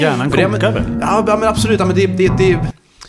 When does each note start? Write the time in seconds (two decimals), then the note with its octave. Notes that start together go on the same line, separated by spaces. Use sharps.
0.30 A2
0.79 D2 A#3
1.57 G#2
1.79 F#3
2.26 D1 B2 E3 G#3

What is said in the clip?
Hjärnan kokar väl? Ja, men absolut. Ja, men det, det, det,